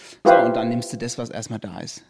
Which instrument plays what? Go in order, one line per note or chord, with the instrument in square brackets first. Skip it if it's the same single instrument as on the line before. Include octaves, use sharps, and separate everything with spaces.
[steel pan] E4 F4 G4 B4 C5 F5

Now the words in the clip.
So, und dann nimmst du das, was erstmal da ist.